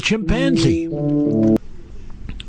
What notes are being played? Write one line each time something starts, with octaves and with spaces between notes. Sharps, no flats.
E3
D3
A2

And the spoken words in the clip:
chimpanzee.